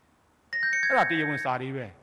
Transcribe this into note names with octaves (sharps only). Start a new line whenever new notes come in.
A#6
G6
C#7
G#6